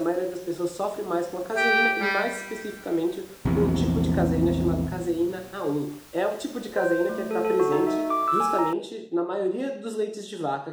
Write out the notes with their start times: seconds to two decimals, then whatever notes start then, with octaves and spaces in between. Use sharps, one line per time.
1.55 G4 G5
2.00 G3
3.45 A#1 E2 C3
6.76 C5
7.09 A3
7.31 A4
7.45 A4
7.60 F#4
7.72 D#4
7.87 E5
8.10 D6
8.28 E6
8.40 G#5
8.59 A#5